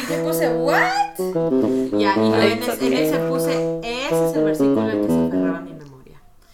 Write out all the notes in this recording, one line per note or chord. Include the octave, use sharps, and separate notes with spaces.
E3
F#3
E3
C3
A2
C3
G#2
A2
C3
D#3
E3
E3
D#3
C#3
A2
G#2
E2
F#2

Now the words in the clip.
Yo puse, ¿what? Ya, y yo en, es- en okay. ese puse, ese es el versículo al que se aferraba mi memoria.